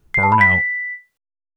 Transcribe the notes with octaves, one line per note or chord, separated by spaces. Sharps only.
C7
A5
B5
B6